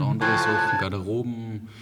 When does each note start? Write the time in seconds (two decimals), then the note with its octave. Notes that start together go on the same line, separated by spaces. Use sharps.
0.21 A2 F3 G#5 A5 F#6